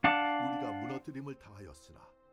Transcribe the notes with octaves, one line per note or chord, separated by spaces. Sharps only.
D4 F5 F#5 A5 D6